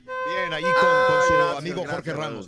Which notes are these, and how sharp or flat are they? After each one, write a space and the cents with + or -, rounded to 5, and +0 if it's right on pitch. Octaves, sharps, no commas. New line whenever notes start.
C5 -30
C5 -30